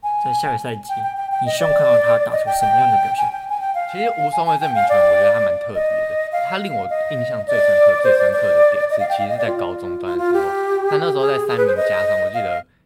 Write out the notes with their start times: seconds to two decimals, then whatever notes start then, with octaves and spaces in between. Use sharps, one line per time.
0.03 G#5
0.89 G5
1.03 G5
1.17 G5
1.32 G5
1.46 D#5
1.60 D5
2.32 D#5
2.46 G5
2.60 G5
3.18 G#5
3.32 G5
3.50 G#5
3.60 G5
3.75 F5
4.32 G#5
4.46 G#5
4.61 G5
4.75 F5
4.89 D5
5.75 D#5
6.32 F5
6.90 D#5
7.47 D5
8.04 C5
8.19 D5
8.33 D5
8.91 D#5
9.00 F5
9.09 G5
9.19 F5
9.29 D#5
9.38 D5
9.48 F4
10.05 F4
10.18 F4
10.34 G4
11.19 G#4
11.48 G#4
11.57 B4
11.67 C5
11.77 D#5
12.34 F5